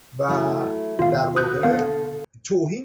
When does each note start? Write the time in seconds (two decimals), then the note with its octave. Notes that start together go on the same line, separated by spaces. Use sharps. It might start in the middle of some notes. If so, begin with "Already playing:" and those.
0.28 F#3 A3 E4
0.99 D#1 B2 D#3 F4 F5
1.36 F#4 B4 D#6 F#6 G6
1.63 D3 B3 A4 F5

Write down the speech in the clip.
و در واقع توهین